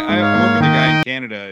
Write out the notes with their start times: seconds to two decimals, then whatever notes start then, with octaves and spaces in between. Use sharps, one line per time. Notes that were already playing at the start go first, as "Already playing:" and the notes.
Already playing: D#4
0.09 G#2
0.21 C#5 F5
0.35 A#3
0.60 D#3 D#5 G5
0.86 D#4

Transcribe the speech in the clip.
I, I work with a guy in Canada,